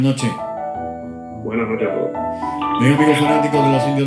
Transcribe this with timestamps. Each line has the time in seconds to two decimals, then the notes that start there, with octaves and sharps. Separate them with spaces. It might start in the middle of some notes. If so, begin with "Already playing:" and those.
0.19 A3 A5 D6
0.38 E5 A5
0.47 E3
0.57 D5 F#5
0.75 E2 D5 F#5
1.02 E2
1.31 A2
1.59 E3
1.72 B4
1.80 D5
1.87 D4 B4 E5
2.14 E2 E5 A5
2.42 D3 F#5 B5
2.61 A5 D6
2.71 D3
2.98 D4 F#5 B5
3.22 F#5
3.26 A3 E5 A5
3.54 E4 E5 A5
3.73 D5 F#5
3.82 E4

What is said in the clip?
noches. Buenas noches a todos. Mis amigos fanáticos de los indios